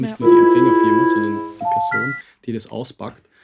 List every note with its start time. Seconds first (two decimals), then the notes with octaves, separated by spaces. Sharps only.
0.22 G#2 E4 F4 A#4
1.61 F5 A5
1.91 F6 B6